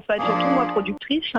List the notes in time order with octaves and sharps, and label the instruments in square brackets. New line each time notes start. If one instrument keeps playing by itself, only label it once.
[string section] F3 D4 [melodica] A#3 G#4